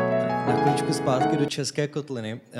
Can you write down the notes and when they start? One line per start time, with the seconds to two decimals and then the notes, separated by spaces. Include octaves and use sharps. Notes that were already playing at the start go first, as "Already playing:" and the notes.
Already playing: B2 F#3 A3 C#5 E5
0.11 E5
0.29 G#5
0.47 C#3 E3 A3 F#5
0.58 G#5
0.67 F#5
1.20 D#3 A3 F#5